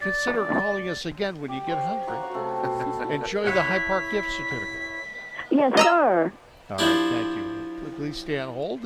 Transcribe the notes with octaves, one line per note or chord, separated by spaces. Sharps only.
D5
G4
C5 C#6
F5 F#5 A#5 C#6
F#4 C#5
C3 F3 A3
B2
E4 C#5 F#5 B6
D#5 A#5 E6
F3 C4 D4 E4 G4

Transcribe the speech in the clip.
Consider calling us again when you get hungry. Enjoy the High Park gift certificate. Yes, sir. All right, thank you. Please stay on hold,